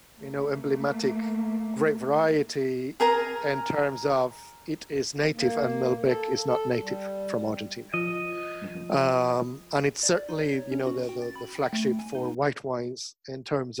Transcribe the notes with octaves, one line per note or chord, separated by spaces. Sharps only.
A3 A#3
G#4 A#4 G#5 A#5
A#3
A4
A4
G3
F3 D#5
D5
D#4
C#5
C#4
F#4
G5
A6
B5
G5
A3
G#5
D#4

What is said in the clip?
you know, emblematic great variety in terms of it is native and Malbec is not native from Argentina. Mhm. Um, and it's certainly, you know, the, the, the flagship for white wines in terms